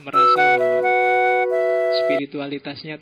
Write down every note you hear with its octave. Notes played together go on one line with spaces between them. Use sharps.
F#4 B4 E6
F#5
E5
F#5
E5